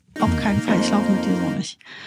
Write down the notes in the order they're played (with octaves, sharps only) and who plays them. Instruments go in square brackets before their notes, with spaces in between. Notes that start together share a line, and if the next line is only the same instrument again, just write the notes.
[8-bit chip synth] A#3 D#4
[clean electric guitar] F2